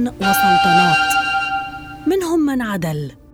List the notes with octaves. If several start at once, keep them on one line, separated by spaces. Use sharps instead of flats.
G5 F6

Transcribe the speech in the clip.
وسلطنات. منهم من عدل